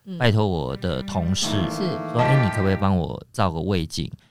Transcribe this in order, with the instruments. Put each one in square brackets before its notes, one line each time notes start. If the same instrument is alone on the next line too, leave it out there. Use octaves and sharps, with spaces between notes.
[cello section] G3
[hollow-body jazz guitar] A2 D#3 E3 [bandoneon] A3 A#3
[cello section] D#4 F4 G4 [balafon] D#5 A5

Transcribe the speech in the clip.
拜托我的同事是说，哎，你可不可以帮我照个胃镜？